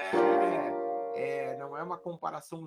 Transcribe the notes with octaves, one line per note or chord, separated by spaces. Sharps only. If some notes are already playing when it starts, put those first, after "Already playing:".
D4 F4 G4 A#4 C#5 F5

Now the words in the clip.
é, é não é uma comparação